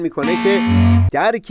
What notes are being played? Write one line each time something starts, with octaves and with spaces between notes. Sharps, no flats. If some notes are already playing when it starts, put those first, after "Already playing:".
A#3 A5
F#2